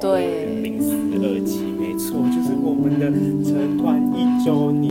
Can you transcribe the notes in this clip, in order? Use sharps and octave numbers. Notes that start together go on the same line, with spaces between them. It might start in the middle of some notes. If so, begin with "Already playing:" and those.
Already playing: C#4
A4
A3
D4
G3
E4
E4
B3
C#3
D3
G3
D4
B3
B3
D3